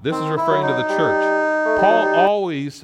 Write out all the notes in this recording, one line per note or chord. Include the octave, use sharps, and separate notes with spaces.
D#3 C4
E4
F#3
D#4
G3
A3
G3
F#3
G3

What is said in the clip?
This is referring to the church. Paul always